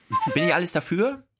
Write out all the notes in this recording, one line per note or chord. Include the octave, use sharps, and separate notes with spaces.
C6
A5
C5
D#5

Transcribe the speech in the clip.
Bin ich alles dafür?